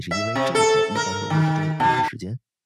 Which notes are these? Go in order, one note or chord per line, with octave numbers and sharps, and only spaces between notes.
E5
C3
A4
A#4
D#3
B2